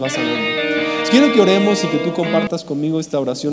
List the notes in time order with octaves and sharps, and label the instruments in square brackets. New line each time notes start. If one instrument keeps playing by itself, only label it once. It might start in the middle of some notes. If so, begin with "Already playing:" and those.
[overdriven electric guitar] D4
[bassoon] D#3 [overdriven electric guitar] D#4
[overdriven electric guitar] D#4
D4
A#3
A#3
[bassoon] E3
E3
[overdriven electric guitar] G#3